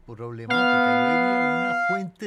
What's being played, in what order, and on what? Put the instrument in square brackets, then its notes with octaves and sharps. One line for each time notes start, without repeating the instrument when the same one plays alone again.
[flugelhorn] B3 [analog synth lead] F5